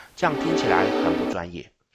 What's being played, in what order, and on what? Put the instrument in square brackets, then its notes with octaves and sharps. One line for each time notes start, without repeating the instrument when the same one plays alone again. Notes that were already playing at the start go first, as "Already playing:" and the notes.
[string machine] B3 C#4 D#4 G4 A4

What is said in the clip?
这样听起来很不专业。